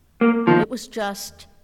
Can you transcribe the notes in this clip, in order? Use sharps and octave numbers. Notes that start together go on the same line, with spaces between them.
A#3
D#3 F3 A#3